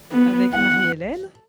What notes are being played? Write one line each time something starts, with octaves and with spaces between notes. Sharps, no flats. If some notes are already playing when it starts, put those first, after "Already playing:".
B3
F#5